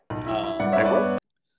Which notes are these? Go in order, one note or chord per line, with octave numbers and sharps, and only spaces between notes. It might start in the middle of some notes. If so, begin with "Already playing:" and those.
B1
E4
E4
G2 D5 F#5
G2 C#5 E5
B4 D5
B3